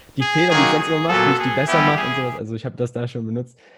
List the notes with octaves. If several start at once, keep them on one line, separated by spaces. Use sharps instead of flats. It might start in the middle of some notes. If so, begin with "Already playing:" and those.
G#4
D#3 F#3 A#3 G#4
G#4
A#2 F#3 B3 A4
G#4
E3 G3 B3 E4 G4
G#4